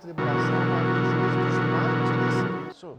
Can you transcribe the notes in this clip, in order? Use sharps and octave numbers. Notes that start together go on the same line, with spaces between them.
B2 D3 E3 F#3 F#4 A#4